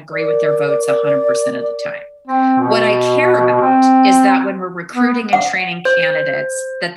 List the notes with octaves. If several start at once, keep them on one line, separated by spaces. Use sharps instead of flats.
A#4 D5
C4
B2
C4
B3
F#5
C5